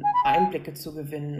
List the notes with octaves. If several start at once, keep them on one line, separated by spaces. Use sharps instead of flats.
G#5
B5
G#5